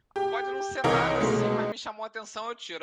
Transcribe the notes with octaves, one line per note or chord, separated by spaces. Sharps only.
G4
C2 C3 E3 A#4 C#5 D#5
B2 G#3 A3